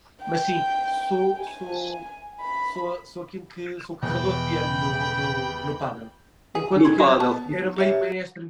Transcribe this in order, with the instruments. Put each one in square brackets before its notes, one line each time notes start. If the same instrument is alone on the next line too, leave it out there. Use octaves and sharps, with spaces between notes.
[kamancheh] G5
G#5
B5
[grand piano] E2 [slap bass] B2 D#3 F3 [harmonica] G5 B5
[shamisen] G#4
[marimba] G#6
[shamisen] B3 A5
[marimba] G4 C#5 E5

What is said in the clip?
Mas sim, sou, sou, sou, sou aquilo que sou carregador de piano no, no, no paddle. Enquanto no paddle. Era, era meio maestro